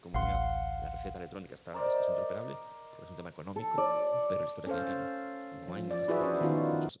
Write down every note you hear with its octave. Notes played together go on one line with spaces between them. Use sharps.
A1 D2 F5 F#5 C6
A#4 C5 D5 D#5
A4
D5
C#4 A4 C5 F5
F3
D5
E4 F#4 G#4 B4 E5
C#4 D4 C5
D#3 B3 D#4 F4 F#4